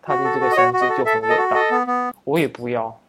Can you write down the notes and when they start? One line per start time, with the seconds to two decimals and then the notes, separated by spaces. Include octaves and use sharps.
0.08 F#4
0.25 A4
0.41 F#4
0.52 D#5
0.57 F#4 C#5
0.73 F#4
0.81 D#5
0.89 A4
1.06 A4 E5
1.22 A4
1.30 D#5
1.38 F#4
1.55 A4 D#5
1.71 B3
1.87 B3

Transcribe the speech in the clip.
踏进这个箱子就很伟大，我也不要。